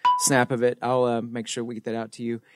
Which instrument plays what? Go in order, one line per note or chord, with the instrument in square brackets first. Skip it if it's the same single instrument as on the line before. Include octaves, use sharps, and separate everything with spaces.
[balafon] B5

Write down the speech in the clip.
snap of it, I'll uh, make sure we get that out to you.